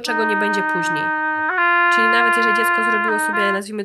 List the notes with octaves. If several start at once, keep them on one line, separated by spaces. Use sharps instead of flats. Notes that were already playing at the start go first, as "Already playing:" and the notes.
D#4
F#4
F4
D#4
F4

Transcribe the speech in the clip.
czego nie będzie później. Czyli nawet jeżeli dziecko zrobiło sobie, nazwijmy